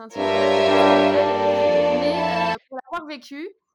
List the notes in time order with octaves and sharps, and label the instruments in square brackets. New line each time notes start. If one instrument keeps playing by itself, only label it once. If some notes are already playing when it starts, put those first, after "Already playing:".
[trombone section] G2 [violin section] F4 A#4 C#5 E5
[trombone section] G2
[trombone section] G2 [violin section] A#3 D4 A4 D5
[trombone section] F2
[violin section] E4 A4 E5 A5